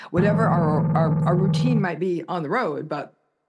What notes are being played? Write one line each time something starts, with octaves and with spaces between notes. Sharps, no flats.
D#3 F3 A3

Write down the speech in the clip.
Whatever our, our our routine might be on the road, but